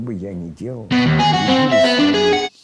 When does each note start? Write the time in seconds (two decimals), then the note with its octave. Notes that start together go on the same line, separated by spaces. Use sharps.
0.92 B2
1.06 D#2
1.19 G#4
1.33 F#4
1.48 C4
1.72 E5
1.84 B3
1.98 D4
2.14 G#4
2.33 F#5